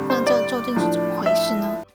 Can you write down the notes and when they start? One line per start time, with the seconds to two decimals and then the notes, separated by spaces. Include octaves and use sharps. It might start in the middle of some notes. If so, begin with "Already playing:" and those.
Already playing: A1 G2 D3 G3 C4
0.10 C5
0.27 D5
0.76 A2 F3 A3 D4
1.26 E5